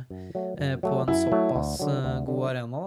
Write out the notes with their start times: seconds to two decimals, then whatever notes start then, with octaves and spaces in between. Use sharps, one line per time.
0.10 F#2
0.35 F#3 A3
0.59 F#2
0.83 F#3 A3
1.08 F#2 E4
1.32 F#3 A3
1.56 D2
1.79 D3 F#3
2.04 D2
2.28 D3 F#3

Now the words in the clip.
uh, på en såpass uh, god arena,